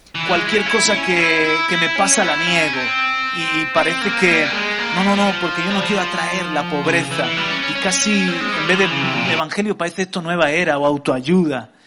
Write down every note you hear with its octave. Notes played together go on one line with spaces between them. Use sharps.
E3
G#3
E4
C#4
E4
E4
C#4
E4
E4
E4
C#4
C#4
E4
C#4
C4
C4
A#3
G3
A#3
G#3
A#3
G3
F3
G3
F3
C#3
E3
E3
G3
C#4
C#4
C#4
C#4
C#4
C#4
C4
G#3
G3
F3
E3
C#3
C3
A#2
C3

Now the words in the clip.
cualquier cosa que, que me pasa la niego y, parece que no, no, no, porque yo no quiero atraer la pobreza y casi en vez de evangelio parece esto nueva era o autoayuda.